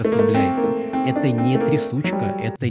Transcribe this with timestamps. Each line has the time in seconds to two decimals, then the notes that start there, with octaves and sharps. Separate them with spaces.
0.05 A3
0.12 A#3
0.19 A3
0.34 C4
0.57 A#3
0.64 A3
0.93 C4
1.16 D4
1.38 C4
1.55 A3
1.60 A#3
2.04 F#3
2.13 G3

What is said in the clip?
расслабляется. Это не трясучка, это